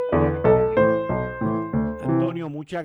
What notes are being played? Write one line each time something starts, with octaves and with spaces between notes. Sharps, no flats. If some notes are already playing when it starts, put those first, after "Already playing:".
Already playing: B4
E2 D3
B1 A4
A2 E3 C5
B1
A2 E3
D2
C3 E3